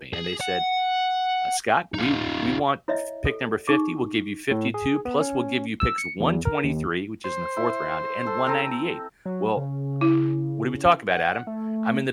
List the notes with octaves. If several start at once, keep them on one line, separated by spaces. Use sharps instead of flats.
G#4
F#5
D#4 F4
E4 C#5 D#5 E5
A4
D#4 G#4 C#6 D6
A2
G#4
B3
C#4
E6
C#7
E2
A#4
D#2
C5
E4 B5
A4
C4 A4 A#5
F#3
C#3
E4
F#5
A3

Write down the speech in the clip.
me and they said, uh, Scott, we we want pick number 50. We'll give you 52 plus we'll give you picks 123, which is in the fourth round, and 198. Well, what do we talk about, Adam? I'm in the